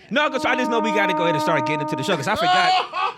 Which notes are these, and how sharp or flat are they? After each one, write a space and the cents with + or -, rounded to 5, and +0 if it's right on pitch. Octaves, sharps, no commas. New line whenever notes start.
D#4 -25